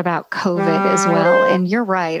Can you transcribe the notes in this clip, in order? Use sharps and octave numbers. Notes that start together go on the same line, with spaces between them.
G3
C5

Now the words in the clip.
about COVID as well. And you're right.